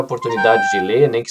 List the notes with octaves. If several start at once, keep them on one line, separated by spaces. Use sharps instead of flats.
C6
A#5
G5